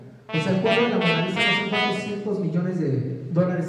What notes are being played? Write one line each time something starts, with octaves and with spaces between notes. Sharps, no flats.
A3
G3
A3
A#3
B3